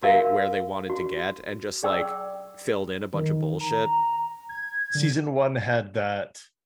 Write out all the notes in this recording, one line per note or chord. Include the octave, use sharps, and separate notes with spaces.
F#4 A#4 E5 F5
F#4
G#4 D5 G5 D6 E6
D#3
A#5
G#6
D3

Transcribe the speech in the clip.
they where they wanted to get and just like filled in a bunch of bullshit season one had that